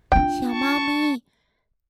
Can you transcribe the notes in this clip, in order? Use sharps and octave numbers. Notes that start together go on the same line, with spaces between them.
D4 F4 G5
A5 C#6